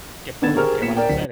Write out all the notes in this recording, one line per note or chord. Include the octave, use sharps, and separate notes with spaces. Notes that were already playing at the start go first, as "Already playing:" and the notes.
D3 D#3 B3 G#6 A6 E7
G4 G#4 A#4 C5 C#6 F6
A#2 B3 B6 C#7 E7
A#4 D5 G5
D1 B6